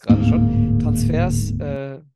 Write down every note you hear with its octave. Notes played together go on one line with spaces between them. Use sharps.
D1 G#2 A#3